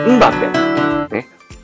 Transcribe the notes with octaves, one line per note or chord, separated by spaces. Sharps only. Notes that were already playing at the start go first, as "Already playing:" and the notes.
Already playing: D3 D4
B3
F#3
D3 E4
D3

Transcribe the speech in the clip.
ンバペ。ね。